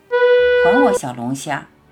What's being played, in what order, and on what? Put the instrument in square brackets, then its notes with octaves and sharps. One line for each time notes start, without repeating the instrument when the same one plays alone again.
[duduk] B4